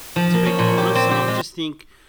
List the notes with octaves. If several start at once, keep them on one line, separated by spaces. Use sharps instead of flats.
F3
A#3
C#4
A#2
G4
C4
G4
G#3